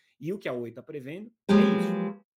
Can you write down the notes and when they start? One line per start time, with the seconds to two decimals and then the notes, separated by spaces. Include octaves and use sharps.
1.49 F3 F#3 G#3 A#3 G4 B4